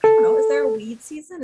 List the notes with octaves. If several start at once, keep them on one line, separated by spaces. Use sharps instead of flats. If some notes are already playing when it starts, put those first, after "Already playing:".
A4